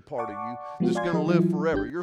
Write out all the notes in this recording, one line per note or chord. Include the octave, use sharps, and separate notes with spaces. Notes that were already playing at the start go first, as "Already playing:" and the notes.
D5 F#5 A5 C#6 D6
F3 G#3 B3 F4 F#4
D5 F5 G#5 C6 G#6
F3 G#4 D#5
E3 F#3 E4 F4
G#1 D4 G4 G6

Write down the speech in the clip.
part of you that's going to live forever. Your